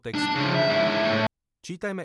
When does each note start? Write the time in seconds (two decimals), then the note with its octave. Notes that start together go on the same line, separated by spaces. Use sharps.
0.15 D4
0.35 C#3 F3
0.55 E5
0.70 G#2 E4
1.04 A2